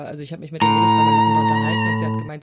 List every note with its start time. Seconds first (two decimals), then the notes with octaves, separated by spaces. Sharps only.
0.62 A2 A#5